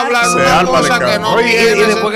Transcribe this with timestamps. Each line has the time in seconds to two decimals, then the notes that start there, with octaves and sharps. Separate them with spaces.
0.23 F2 F3 D#6
0.75 D6
1.25 F2 F3 A#5
1.77 D6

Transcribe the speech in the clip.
hablando Se una cosa que no y- tiene y, después